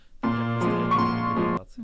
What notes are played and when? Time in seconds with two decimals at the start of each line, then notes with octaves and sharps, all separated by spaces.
0.23 A#2 C6
0.61 F3 G#3 C6
0.91 C#6
0.98 A#2 C6
1.36 F3 G#3